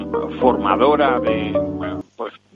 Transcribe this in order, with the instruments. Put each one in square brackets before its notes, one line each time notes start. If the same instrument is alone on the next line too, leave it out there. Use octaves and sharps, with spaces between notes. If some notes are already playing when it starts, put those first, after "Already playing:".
Already playing: [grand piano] D#2 D#3 G3 B3 D4
[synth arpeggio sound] A#4
[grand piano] D#2 D#3 G3 B3 D4 [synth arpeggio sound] B4
[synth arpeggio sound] C5
B4
C5
[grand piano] F#2 D3 F#3 [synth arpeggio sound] C#5
[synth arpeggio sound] D5
D#5